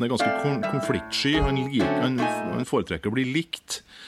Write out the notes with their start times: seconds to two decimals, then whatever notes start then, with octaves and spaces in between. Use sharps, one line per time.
0.19 A3 C4 D5 F5
0.63 G3 E5
0.83 A2
1.33 F#2 G#4
1.79 D3 F#3 A3 C4 C#4
2.18 A#2 A3 D#4 D#5 G#5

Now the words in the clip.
han er ganske konfliktsky. Han, lik, han, han, foretrekker å bli likt.